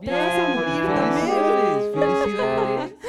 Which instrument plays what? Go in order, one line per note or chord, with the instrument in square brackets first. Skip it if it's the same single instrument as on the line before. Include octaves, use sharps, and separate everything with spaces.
[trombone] F3 [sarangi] G#5
[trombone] E3
[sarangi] D3
[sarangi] G#3 [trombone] G4
[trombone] C#4 [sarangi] G#4
[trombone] C3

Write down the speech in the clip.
te vas a morir también. Felicidades, felicidades.